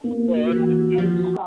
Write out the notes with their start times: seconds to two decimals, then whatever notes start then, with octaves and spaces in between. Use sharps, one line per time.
0.04 A#3
0.36 F#4
0.52 E3
0.67 F#4
0.98 F3 F#4